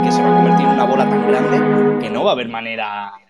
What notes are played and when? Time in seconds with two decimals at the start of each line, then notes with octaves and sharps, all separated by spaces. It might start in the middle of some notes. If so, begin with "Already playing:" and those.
Already playing: F3 G#3 B3 G#5
0.94 D#3 G#3 B3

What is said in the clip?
que se va a convertir en una bola tan grande que no va a haber manera,